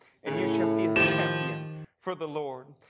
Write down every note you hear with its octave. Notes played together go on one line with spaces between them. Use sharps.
A2 C#3
D#3 F3 G4 E7